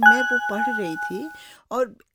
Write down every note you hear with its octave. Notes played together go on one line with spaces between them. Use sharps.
G#5 F#6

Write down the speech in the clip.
मैं वो पढ़ रही थी और